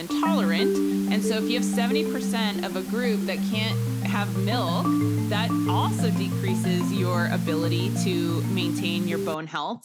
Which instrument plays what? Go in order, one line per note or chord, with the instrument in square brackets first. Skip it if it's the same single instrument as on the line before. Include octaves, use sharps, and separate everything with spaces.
[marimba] D4
G3
G3
G4
D4
G3
G3
A4
D4
G3
G3
A4
C4
G3
G3
F4
C4
G3
G3
F4
G3
A#2
A#2
C4
G3
A#2
A#2
C4
F3
D4
A2
A3
F3
D4
A2
A3
F3
C4
A#2
A3
F3
C4
A#2
A3
F3
D4
A#2
A#3
F3
D4
A#2
A#3
D4
G3
G3
G4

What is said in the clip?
intolerant. And so if you have 70% of a group that can't have milk, that also decreases your ability to maintain your bone health.